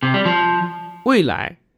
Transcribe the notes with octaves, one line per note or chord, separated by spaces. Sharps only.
C3
G3
F3